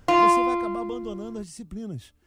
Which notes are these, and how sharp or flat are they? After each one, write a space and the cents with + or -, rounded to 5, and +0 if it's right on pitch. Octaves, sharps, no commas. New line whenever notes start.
F4 -15